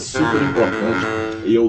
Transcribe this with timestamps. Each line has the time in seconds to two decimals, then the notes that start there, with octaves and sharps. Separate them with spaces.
0.14 C3
0.22 A#2
0.32 A2
0.42 F#2
0.55 F2
0.62 F#2
0.71 A2
0.82 F2
0.92 F#2
1.02 A2